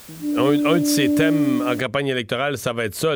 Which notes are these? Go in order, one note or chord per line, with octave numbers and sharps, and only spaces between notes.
D4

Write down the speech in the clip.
un, de ses thèmes en campagne électorale, ça va être ça.